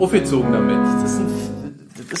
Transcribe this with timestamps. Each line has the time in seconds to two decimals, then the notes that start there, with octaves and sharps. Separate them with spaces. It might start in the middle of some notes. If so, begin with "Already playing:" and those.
Already playing: C#2 C#3
0.41 G#3 B3
0.92 G#1 G#2